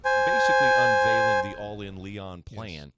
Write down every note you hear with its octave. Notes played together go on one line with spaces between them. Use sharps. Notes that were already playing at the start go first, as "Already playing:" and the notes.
C5 G#5